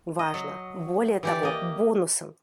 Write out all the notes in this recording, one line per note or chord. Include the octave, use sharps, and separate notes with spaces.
D#5
F#3
E3 G4 D5
A#3 D#5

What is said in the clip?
важно. Более того, бонусом